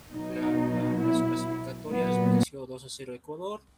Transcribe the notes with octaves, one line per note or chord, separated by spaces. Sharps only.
B2 F#3 D#4
E4
A#2 F#3 B3